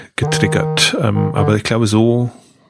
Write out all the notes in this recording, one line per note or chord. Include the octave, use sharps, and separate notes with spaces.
D3
D#3
D#3
D3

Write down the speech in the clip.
getriggert. Ähm, aber ich glaube, so,